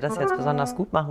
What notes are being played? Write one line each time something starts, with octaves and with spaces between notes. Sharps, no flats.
A3
F3
G4
F#4
B3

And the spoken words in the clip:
das jetzt besonders gut machen